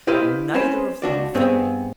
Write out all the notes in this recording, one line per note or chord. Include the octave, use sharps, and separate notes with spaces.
E4 G4 B4 C5 D#5 F5
C4 C#4 B4 C5
C#2 D4 F#4 D5
G2 B3 C4 G#4